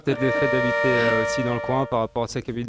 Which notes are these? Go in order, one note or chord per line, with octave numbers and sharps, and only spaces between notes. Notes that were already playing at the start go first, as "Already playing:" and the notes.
A#4 D5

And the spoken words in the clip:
Peut-être le fait d'habiter euh, aussi dans le coin par rapport à ceux qui habitent